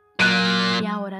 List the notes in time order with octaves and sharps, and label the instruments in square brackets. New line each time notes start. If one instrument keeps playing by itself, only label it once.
[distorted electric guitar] A#2 A#3 [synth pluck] F#3 [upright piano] F#6 D7 D#7